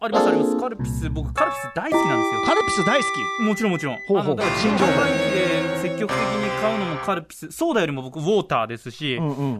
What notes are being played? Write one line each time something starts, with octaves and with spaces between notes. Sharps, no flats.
A#3 C4 D4 F4 G#4 A4
C2 A#2
C#5 G#5 C#6 E6 A6
E4 G4 D#5 D6 B6
B1 A2 F4 G4
E2 D#3 E3 C4 C#5
C#2 C3 C5 D5 C7
G4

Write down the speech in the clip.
ありますあります。カルピス僕カルピス大好きなんですよ。カルピス大好き？もちろんもちろん。ほうほう。あの、だから自動販売機で積極的に買うのもカルピス、ソーダよりも僕ウォーターですし、うんうん。